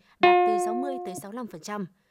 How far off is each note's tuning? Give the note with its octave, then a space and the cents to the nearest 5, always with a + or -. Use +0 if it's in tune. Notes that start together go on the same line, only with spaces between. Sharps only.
F4 +35